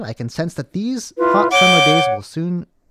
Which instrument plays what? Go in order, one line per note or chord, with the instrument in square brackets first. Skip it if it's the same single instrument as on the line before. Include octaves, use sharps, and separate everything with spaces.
[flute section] E4 F4 B4
[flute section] C#5 F#5 [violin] D6 G6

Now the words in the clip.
I can sense that these hot summer days will soon